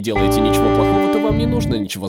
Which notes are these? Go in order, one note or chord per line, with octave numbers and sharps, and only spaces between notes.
A1 D4 G4
G#1 C#2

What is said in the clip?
делаете ничего плохого, то вам не нужно ничего